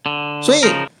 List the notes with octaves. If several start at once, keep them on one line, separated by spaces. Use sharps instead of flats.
D3
C#3 F3 D#4 A#4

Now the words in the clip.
所以，